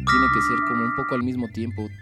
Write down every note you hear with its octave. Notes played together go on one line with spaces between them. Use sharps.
D6 D#6 F6 A#6 B6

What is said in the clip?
tiene que ser como un poco al mismo tiempo.